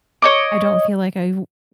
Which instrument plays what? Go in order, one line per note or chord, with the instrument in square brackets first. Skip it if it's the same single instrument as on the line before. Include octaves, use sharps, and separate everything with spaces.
[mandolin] C#5 D#5 D6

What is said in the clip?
I don't feel like I